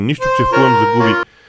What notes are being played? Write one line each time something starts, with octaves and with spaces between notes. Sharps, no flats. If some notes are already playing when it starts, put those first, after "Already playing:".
C5
C#4 F4 A#4
A#3 C#4 F4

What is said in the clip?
Нищо, че Фулъм загуби